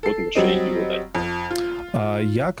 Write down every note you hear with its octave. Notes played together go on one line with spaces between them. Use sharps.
A4 C7
F#3 G3 C4 D#5
F2 F3
F4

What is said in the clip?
потым яшчэ і ўладальнік. Як